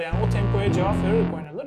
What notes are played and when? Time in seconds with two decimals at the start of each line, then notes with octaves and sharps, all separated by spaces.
0.13 A#1
0.66 G#2 C3 E3
0.87 F1 F2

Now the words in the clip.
Yani o tempoya cevap vererek oynadılar.